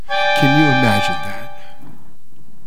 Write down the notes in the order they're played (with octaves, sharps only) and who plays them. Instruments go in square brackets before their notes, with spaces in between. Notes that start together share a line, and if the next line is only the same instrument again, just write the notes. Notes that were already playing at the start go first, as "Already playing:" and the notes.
[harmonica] D5 G5 G#5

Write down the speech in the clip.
Can you imagine that?